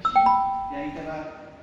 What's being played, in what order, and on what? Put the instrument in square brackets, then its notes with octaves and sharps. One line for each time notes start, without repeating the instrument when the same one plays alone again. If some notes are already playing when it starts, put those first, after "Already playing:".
[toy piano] E6
G5
B5